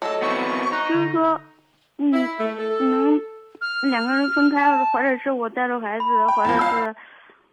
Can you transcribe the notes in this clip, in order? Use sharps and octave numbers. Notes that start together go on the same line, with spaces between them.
F#3 A3 A4 D#5 A5
B3 C4 E4 C#6
D#4 F#6
D3
E4
A3
A4
F6
A5
B5
G5
E2 F3
F5 E6 G6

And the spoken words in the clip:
就是说，嗯，能两个人分开，或者是我带着孩子，或者是，